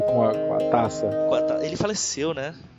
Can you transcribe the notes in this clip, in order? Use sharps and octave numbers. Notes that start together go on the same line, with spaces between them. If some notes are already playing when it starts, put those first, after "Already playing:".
Already playing: G#3
C4
D#3
C4
D#3
D#4
C4